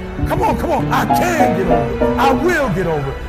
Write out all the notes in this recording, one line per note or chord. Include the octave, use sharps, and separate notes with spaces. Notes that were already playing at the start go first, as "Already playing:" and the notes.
Already playing: F#3
D3
A#3
D3
B2 F5 G#5
A#3 D#5 F#5
A#3 D5 F5
B2 A#4 D5
A#4
B2